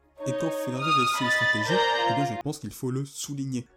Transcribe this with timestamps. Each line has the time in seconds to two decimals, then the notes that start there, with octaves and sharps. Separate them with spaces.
0.18 D#4 C#5
0.78 D#6 F6
1.17 D#5 B5 A6
1.67 A#4 C5 D5 G#5 A#5 G6
1.98 F4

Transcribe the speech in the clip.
Et quand Ferrari réussit une stratégie, eh bien je pense qu'il faut le souligner.